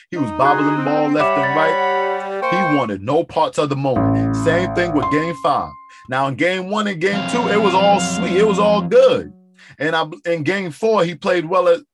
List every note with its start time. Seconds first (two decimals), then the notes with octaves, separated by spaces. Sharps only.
0.16 D#4
0.42 F#4 G#4 A#5 F#6
0.77 C4
1.20 G3 C#5 E5 F#5 B5 D6 E7
1.43 A6
2.42 A#3 C5 G5 C#6
3.96 A1
5.02 C6
7.13 F3 F#3 C4 C#5 F5